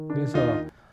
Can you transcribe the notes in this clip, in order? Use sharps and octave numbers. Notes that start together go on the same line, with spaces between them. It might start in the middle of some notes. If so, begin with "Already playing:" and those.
Already playing: D#3
D4
D#2 D#4 F4